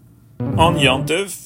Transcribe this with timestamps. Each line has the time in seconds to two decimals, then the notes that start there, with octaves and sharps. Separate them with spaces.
0.40 B2
0.46 C#3
0.53 G2
0.59 E2
0.65 D3